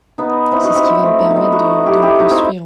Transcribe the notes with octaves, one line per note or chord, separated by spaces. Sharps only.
B3 D#4
C4 E4
D#4 F#4
C4 E4
C4 E4
A3 C4
B3 D#4
D#4
C4 E4
D#4 F#4
E4 G4
E4 G4
D#4 F#4
C4 E4